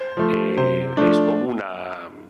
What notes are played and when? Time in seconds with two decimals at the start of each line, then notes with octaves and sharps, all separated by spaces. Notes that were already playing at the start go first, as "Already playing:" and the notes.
Already playing: C5
0.17 F3 A3
0.57 C3 C5
0.97 F3 A3 D4